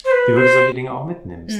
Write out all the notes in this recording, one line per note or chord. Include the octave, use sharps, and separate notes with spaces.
C5
B4
C5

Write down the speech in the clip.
dir wirklich solche Dinge auch mitnimmst.